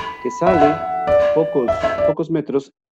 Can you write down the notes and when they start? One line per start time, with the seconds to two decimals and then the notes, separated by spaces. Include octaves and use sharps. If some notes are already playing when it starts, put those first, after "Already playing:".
Already playing: B5
0.47 E5
0.53 F#5
0.61 E5
1.07 D5
1.68 E5
1.83 E5
1.98 D5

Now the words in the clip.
que sale pocos, pocos metros